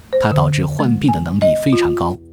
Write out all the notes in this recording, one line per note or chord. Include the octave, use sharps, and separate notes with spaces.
C5
D3
G#3
G#5
D#5
F4